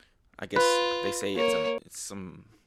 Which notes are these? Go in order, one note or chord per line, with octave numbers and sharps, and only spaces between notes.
F4 B4
A#3 C#5